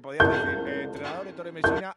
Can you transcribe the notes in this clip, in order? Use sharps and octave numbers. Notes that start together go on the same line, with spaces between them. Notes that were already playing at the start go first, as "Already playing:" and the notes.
G6
G6